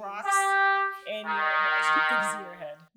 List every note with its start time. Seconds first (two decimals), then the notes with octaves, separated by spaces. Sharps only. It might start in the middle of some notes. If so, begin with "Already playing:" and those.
0.25 G4
1.25 D#3